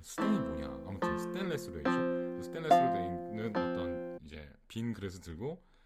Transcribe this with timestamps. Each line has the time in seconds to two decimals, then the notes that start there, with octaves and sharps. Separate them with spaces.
0.18 E3 A3 C4
1.02 F3 A3
1.85 F3 C4
2.70 F3 C4 F5
3.55 F3 C4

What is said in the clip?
스탱이 뭐냐? 아무튼 스테인레스로 돼 있죠. 스테인레스로 돼 있는 어떤 이제 빈 그릇을 들고